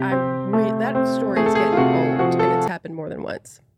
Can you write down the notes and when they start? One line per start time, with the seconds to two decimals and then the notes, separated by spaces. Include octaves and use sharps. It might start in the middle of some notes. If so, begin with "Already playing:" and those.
Already playing: C3 G4
0.11 C4
0.53 A3
0.95 C4
1.36 A3 G#4
1.46 A4
1.55 G#4
1.73 F4
1.77 C3 F#4
2.19 F3 F#4
2.39 A4